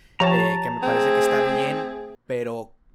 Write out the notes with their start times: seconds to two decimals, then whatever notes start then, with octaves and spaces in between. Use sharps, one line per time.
0.20 F3 G4 C#5 A5 A#5
0.83 A3 C4 G#4